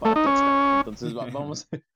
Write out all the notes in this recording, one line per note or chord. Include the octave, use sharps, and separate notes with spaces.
A3
D#4
C#4